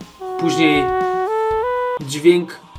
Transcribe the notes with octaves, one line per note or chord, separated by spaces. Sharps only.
F#4
A4
B4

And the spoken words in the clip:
Później dźwięk